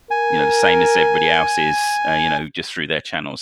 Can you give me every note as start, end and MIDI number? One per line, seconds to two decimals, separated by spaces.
0.11 1.56 70
0.11 2.37 80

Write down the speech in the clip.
you know, the same as everybody else is, uh, you know, just through their channels.